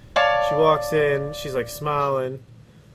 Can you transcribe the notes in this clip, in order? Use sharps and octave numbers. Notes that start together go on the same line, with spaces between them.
C#5 D5 F5 A5